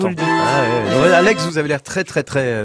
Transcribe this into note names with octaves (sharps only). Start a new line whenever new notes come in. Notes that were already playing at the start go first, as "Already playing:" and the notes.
E3 E4 G4 A5 C6
C4 C5 E5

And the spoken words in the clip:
vous le dites. Ah, ouais. Donc, Alex, vous avez l'air très, très, très.